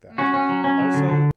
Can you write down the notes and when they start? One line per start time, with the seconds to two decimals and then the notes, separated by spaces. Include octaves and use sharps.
0.18 C#4 F#4
0.34 C#4
0.49 F#3
0.64 C#4
0.79 F#3
0.94 D3
1.09 D3